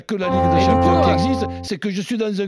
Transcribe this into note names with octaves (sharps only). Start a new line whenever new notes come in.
F2 C4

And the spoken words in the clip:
que la Ligue des Champions coup, qui euh, existe, c'est que je suis dans un